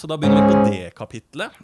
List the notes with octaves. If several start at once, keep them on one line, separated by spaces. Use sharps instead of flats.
G#2 C#4 G#4